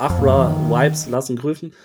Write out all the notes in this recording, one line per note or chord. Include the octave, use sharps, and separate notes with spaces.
F2
A#2
F#2
E3
D#3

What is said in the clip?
Afra Vibes lassen grüßen.